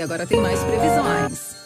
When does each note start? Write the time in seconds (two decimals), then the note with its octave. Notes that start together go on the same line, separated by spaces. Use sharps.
0.33 E2 G#2 C3 A#4 C#5
0.52 F#2 B2
0.78 F1 F#2 C#3 G#3 F5 A5
1.03 F#1 E3 F3 G3 D4 F#4 G#4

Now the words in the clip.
agora tem mais previsões.